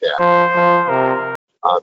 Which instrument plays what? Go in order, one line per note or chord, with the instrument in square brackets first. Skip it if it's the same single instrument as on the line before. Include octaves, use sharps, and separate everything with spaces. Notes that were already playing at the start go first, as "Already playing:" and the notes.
[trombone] F3 [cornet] C5
[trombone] F3
[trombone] C3 [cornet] A#4